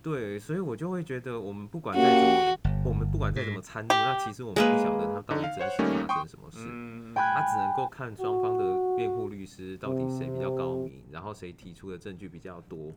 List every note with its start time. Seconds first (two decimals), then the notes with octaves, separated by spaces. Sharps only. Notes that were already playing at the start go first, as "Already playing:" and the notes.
1.95 A#3 C#4 F#4 G4
2.64 G1
3.36 G#2
3.90 G4
4.56 G#3 A#3 B4
5.31 D3 D#4
5.44 F5
5.59 C5 C#5 F#5 F#6
5.79 D#3 G3 A3 A#3 C#4 D#4
6.09 G5 C6 C#6 D#6
7.16 G5 G#5 B5 F#6 G#6
8.20 F#4
9.85 C3